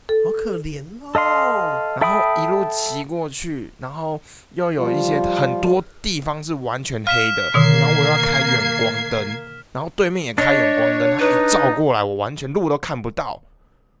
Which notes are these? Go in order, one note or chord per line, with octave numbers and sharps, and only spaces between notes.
A4
A4 D#5 F5 C6
A4 E5 G5 B5 D#6
F3 G3 F4
F5 F6 B6 E7
B2 D3 D#3 A#3 G#6 C7
D4 C#5 D#5
D#4 B4